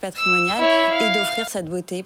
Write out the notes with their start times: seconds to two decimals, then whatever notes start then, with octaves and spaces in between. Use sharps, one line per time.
0.17 E6
0.59 E4 C#5
0.91 F5